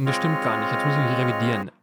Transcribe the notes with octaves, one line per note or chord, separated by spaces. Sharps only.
G#3 C4 F4 C#5 D#5 F6